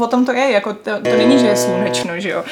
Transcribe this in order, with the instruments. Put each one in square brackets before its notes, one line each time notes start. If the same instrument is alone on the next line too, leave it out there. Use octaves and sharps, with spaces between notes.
[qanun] B2
E4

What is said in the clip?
o tom to je, jako to, to není, že je slunečno, že jo.